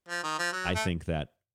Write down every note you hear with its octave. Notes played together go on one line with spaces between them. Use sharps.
F3
D#3
F3
F#3
A3